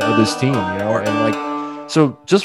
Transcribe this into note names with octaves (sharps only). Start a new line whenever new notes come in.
D#3 D4
B3
D#3 D#4
D#3
D3 D4
D3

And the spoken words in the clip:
of this team. Oh, you know, hard. and like. So, just